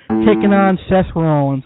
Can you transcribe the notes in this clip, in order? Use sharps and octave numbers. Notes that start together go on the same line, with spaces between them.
A2
A2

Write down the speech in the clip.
taking on Seth Rollins.